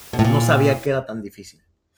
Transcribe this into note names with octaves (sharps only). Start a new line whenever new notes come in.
B2
A2
A#2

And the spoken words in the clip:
No sabía que era tan difícil.